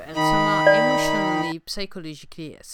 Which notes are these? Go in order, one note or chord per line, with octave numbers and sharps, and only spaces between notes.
D#3 D#4 B5
D5